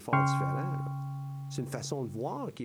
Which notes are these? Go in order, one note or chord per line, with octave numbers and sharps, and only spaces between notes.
C#3 G5 C6 C#6 F6